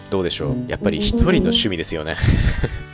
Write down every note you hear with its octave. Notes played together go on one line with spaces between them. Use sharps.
C#3
B2
G#3
G#3
A#3
F#3
G#3
F#3
A#3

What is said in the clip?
どうでしょう？やっぱり一人の趣味ですよね。